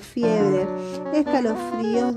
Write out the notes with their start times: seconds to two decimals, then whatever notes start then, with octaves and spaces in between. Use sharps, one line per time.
0.22 F3 D4
0.37 D3 F4
0.50 D4
0.57 F#3
0.91 C#4
0.98 D4
1.05 C#4
1.26 B3 D4
1.48 D4
1.55 F#4
1.59 F4
1.71 F4
1.83 G#4
1.94 C#4 F#4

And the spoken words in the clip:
fiebre, escalofríos,